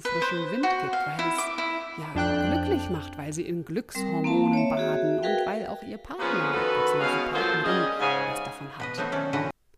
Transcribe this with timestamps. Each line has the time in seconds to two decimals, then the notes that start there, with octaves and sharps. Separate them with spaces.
0.05 B4
0.22 C5
0.63 F#4
0.93 F5
1.19 E4
1.38 D6
1.58 E4
2.15 F2 D4 G5 F#6
3.95 G3 C4 A#4
4.24 A#3 C4 F5 A5
4.53 C#5 E5
4.77 F#4 G#4 E5
5.23 F#4 G#4 A#4 B4 F5 G5
6.19 F3 A#3 B3 C#4 G#4 B4
6.54 D#3 F#4 A4 B4
7.00 B2 G#3 C#4 F5
7.33 F3 F#3 A#3 A4 C5
7.65 G3 C#4 G#4 D#5
7.99 G#2 C#3 G#5
8.80 B2 B4 D#5
8.98 F#3 A3 B3 C4 D#4
9.12 D#3 C#4 D5
9.33 D3 E3 F#4 B4 D#5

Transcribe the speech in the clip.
frischen Wind gibt, weil es ja glücklich macht, weil sie in Glückshormonen baden und weil auch ihr Partner bzw. Partnerin was davon hat.